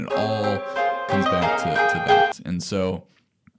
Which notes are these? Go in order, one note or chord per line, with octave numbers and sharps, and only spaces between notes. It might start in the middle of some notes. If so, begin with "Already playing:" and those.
C4 D#4 G#4 C#5
C4 G4
A#3 F4 G#4 C5
C4 D#4 G4 C#5
D#5
A#3 D#4 G#4 F5
A#3 D#4 G#4 G5
A#3 F4 G#4 G5